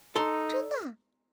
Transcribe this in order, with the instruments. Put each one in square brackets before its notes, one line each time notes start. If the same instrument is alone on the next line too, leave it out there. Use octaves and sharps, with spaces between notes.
[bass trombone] D#4 [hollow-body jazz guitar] A4 A#5 C6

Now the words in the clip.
真的，